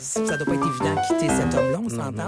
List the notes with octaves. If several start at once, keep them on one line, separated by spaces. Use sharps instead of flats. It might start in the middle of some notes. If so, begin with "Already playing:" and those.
A3
G6
C#3
D6
G2
F#5
E4
C2
E2
C5